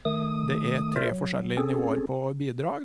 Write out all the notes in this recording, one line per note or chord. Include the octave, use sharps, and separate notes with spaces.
D#3 A3 D#6
F4 A#4 C5 D5 E5
F#3
C4 C#4 G#4 A4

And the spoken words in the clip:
Det er tre forskjellige nivåer på bidrag.